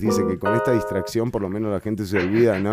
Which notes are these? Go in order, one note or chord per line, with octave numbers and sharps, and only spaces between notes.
G#3 A#3 F#4 A#4 B4 D6
G#4 C5 D#5 A#5 D#6 F#6